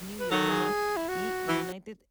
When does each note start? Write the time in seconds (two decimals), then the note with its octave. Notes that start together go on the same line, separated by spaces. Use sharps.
0.20 B4
0.30 D#3 F#3 A4
0.49 G#4
0.97 E4
1.08 F#4
1.47 E3